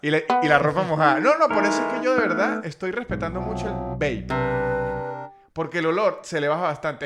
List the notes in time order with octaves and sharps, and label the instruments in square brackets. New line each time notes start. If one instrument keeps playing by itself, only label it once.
[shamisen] B3
[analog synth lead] D#4
[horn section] E3 G#3 A3 [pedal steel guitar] A#4
[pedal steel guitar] A3 F6 F#6 [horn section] B3
[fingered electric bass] B1 G#2
[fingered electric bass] B1 [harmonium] C3 F3 F#3
[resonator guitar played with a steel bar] C3 [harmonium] D4 A#4 [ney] B4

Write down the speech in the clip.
Y la, y la ropa mojada. No, no, por eso es que yo de verdad estoy respetando mucho el vape. Porque el olor se le baja bastante.